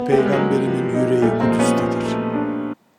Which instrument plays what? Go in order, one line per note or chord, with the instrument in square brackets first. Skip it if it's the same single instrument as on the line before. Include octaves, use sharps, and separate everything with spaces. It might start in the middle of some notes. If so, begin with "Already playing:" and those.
Already playing: [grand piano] B3
[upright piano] A3 [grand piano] G4
[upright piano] G#3
G3
F#3 G#3
[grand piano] A#3
F3
D#4
[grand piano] A#2 [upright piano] G3 A3
[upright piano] A#3 C4
[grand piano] F3
[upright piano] B3 C#4
[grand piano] A#2
A3
D4